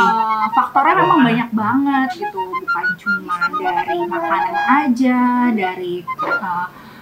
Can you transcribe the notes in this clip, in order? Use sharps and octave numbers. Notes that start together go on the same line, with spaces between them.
G#5
A#5
C#6
C6
A#5
F#5
G#5
A#5
G#5
F#5
G#5
A#5
C6
F6
F#6
F6
D#6
F6
D#6
F#5
G#5
G#5
A#5
A#5
G#5
G#5
G#5
F#5
C6
D#6
F6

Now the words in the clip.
Uh, faktornya memang banyak banget gitu. Bukan cuma dari makanan aja dari uh,